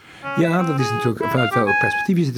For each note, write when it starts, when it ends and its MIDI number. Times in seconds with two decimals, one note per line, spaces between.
0.24 0.40 61
0.42 0.56 76
0.59 0.75 60
0.79 1.07 68
1.21 1.37 64
1.37 1.49 77
1.51 1.61 67
1.67 1.89 80
1.92 2.04 80